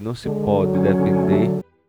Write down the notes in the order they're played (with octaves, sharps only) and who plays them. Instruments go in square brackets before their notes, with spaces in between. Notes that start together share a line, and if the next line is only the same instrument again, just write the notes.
[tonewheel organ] D3 [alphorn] G#3
[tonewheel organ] D3
[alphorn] F#3
[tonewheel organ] C#4
D3
A3